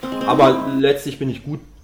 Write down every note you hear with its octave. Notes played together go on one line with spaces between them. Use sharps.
C4
G#3
C4
D#4
E4